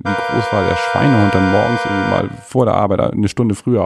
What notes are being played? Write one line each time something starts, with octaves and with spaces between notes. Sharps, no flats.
A#4 B4 F5 D6 G6